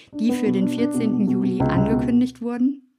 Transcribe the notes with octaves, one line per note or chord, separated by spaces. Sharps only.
D4
B3
B2
D4
D4
B2
B2
B2
B2
C#2
C#2
B2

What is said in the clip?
die für den 14. Juli angekündigt wurden?